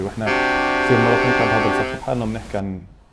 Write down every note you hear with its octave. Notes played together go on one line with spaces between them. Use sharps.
C3 D4 F#4 G4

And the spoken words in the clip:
وإحنا كثير مرات نوقع بهذا الفخ بحالنا بنحكي عن